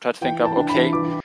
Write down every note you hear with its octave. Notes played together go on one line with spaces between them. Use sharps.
E3 G5
E3
A5
D4
B5
E3
E3 D6